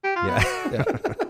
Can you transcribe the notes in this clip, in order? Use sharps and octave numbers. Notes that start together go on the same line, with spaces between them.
G4
F4
B3
F#4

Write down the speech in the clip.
Ja. Ja.